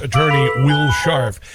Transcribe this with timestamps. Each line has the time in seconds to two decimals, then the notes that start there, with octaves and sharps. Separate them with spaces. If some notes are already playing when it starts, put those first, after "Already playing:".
0.13 F5 D6 E6 D7 F#7
0.31 A4 B5 B6 F7
0.44 B4
0.70 G#5 F#6 G7
0.89 B5
1.02 C5 G#5